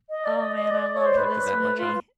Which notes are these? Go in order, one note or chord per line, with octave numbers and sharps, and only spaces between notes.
D#5
D5
D#5
D#5
D5
D5
C#5
C5
B4
B4
F4